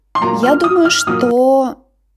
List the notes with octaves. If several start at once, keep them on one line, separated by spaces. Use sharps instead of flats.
C6
A#2 F#3 A#3 A#5
F6
D#6
F6
A#2 F#3 A#3 D#6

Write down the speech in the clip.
Я думаю, что